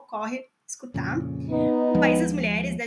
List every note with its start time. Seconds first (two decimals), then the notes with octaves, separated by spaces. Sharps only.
0.94 F2 A#2 C#3
1.49 B3 D#4
1.94 D#2 F3 G#3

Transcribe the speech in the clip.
corre escutar. O País das Mulheres, da